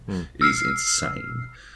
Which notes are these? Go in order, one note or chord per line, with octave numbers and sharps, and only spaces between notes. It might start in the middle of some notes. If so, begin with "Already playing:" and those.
E6 F6 C7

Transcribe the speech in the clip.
It is insane.